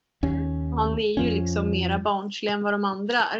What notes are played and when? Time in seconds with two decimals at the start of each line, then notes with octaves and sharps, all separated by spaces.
0.23 D#2 C#4
1.17 F2 F3 C#4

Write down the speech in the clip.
Mm. Han är ju liksom mera barnslig än vad de andra är.